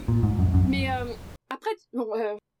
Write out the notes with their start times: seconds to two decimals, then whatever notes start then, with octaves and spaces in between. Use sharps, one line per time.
0.08 A#2
0.23 G#2
0.39 F#2
0.54 F#2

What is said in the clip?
Mais euh, après, bon, euh,